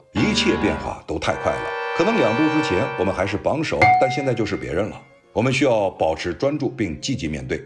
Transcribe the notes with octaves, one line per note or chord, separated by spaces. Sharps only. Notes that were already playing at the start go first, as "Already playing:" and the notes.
D#2 G3 G#3
A#4 B4 C#5 D5 G5 A5
F#5 C7